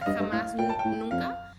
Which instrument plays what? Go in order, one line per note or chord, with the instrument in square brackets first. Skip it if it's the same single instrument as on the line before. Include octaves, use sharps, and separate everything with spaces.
[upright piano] F5
[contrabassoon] G2 [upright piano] D#5
[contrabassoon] G2
[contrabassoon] A2 [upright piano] F5
[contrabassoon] A#2 [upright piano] G5
[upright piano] A5
G5
[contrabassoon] A2
[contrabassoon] F2 [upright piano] F5